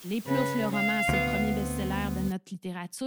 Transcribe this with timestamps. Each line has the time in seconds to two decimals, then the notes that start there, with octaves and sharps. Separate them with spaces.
0.27 C#3 B4
0.73 F5
1.09 D2 B3
1.52 C4